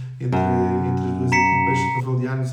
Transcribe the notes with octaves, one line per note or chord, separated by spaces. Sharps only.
F#2
A#5 B6 C#7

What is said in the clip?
entre, entre as duas equipas, avaliarmos